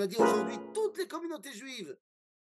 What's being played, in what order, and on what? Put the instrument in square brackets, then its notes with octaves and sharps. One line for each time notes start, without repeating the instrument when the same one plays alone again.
[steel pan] A3 C#4 F4 G#4 A#4 B4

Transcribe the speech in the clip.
a dit aujourd'hui toutes les communautés juives